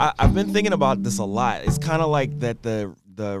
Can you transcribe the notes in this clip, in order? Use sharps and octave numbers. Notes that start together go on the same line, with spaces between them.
G3 D#4
D3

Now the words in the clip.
I, i've been thinking about this a lot it's kind of like that the the